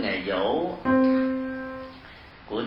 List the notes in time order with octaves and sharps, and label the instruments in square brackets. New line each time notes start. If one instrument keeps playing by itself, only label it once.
[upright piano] C4